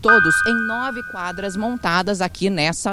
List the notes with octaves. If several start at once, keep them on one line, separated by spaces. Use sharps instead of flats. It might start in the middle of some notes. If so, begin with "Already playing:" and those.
D#6 F#6 G6